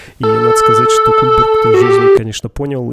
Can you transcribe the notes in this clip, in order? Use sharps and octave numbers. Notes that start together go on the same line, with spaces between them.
A4
F#4
G4